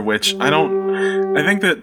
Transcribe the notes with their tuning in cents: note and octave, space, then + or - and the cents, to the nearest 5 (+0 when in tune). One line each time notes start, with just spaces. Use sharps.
G3 +0 G4 -30